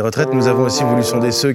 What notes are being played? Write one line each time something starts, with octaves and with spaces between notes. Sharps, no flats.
C3
D3
A#2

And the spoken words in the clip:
retraites, nous avons aussi voulu sonder ceux